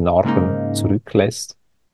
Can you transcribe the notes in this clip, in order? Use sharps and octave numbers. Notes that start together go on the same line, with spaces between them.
G#2 C#3 A#3 D#4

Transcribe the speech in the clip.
Narben zurücklässt.